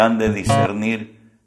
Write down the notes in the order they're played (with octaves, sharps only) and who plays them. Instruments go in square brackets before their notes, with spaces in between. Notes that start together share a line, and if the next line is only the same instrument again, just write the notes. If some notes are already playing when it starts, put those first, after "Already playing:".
[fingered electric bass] G#2
[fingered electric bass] A2 [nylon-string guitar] C#3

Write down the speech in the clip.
han de discernir